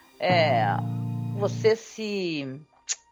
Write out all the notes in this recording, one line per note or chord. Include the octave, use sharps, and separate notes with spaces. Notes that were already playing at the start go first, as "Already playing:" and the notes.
A#2 D3 F3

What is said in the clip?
é, você se